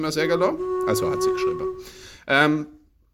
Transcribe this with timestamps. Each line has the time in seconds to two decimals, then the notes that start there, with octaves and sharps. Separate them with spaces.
0.17 F#4
0.58 F#4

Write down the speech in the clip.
mir sagen lassen. Also hat sie geschrieben. Ähm,